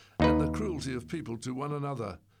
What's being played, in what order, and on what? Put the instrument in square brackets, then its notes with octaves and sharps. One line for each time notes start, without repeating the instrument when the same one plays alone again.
[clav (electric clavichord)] D#2 D#4 B4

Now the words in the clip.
and the cruelty of people to one another